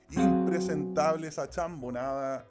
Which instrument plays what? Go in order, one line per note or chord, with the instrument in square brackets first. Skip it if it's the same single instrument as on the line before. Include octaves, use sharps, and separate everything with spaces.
[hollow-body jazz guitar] F#3 C4 F#4 G#4 F5